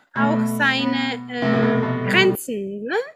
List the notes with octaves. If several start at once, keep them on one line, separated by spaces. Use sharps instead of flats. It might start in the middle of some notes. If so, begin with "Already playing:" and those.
B2 A3
B3
C3 A3
A2
B2
B2
G3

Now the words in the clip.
auch seine äh, Grenzen ne?